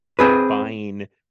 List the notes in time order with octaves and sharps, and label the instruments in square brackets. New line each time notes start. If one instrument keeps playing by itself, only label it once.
[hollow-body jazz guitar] C4 G#4 B4